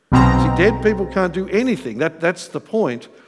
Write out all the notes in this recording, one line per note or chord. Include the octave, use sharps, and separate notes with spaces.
B1 B2 C4 A#5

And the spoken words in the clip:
See, dead people can't do anything. That, that's the point.